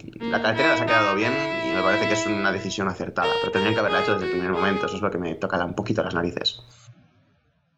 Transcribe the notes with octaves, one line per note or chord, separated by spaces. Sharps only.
A#3
E4
D#4
E4
A#4
A#4
G#4
F#4
G#4